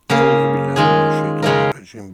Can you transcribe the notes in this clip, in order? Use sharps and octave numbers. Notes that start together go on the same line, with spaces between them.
C#3 A#3 C#4 A#4
D#3 G#3 F4 G#4
C#3 G#3 F4 A#4